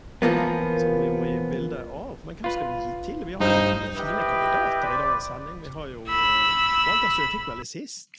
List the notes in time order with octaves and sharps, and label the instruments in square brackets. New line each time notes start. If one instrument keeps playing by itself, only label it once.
[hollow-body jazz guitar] E3 F3 A#3 B3
[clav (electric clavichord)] F4 B4
[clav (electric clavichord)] G2 [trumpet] D#4 [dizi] C5
[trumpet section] E4 G4 B4 D#5 G5
B4 C5 D5
[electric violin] B5 E6